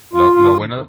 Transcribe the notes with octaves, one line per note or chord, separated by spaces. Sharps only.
F4
F4